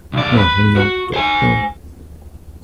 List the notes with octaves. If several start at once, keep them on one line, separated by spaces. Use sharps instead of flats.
B1 D5
B4 B5
F#4
C5 G#5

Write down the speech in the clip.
まあそんなこと。うん